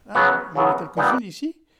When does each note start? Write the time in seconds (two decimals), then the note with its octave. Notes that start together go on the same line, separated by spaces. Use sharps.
0.15 C#3 F#3 B3
0.55 C#3 F#3 B3
0.97 A#2 G3 B3 D#4